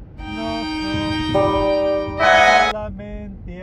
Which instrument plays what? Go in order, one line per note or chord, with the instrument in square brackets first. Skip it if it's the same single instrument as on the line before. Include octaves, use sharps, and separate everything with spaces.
[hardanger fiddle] D#4 G5
[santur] G3
[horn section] G#2 E5 F#5 [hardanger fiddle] D#5 G#5